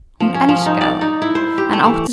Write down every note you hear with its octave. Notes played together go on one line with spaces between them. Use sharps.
F3
C#4
F3
D#4
D5
D#4
E4
C5
G4
A3
E3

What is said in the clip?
Hún elskaði það, en átti